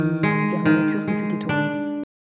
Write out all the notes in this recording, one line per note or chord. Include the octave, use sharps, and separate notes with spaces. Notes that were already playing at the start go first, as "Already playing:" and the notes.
Already playing: D#3
G#3
D#3
G#3
D4